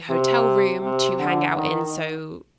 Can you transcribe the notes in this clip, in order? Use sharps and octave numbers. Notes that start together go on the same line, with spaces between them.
C3
C3
D3
D#3